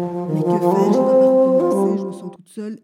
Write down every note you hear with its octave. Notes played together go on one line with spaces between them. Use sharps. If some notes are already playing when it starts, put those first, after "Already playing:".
Already playing: F3
D#3
F3
F3
G3
G#3
C4
F4
G3